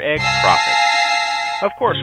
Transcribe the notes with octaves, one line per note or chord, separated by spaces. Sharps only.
F5 G#5 A5 E6 A#6 C7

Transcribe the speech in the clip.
egg profits. Of course,